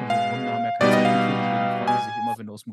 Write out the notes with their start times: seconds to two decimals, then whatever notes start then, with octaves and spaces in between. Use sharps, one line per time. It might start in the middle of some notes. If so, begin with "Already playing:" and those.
Already playing: B2 G#3 B3
0.10 F5
0.81 B2 G3 B3 D#4 D5
0.93 D#5
1.05 F5
1.88 G#5